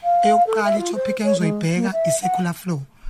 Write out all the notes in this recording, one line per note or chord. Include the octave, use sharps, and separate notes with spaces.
F5
A4
E5
F4
C5
C#5
G#3
A#3
E5
F#5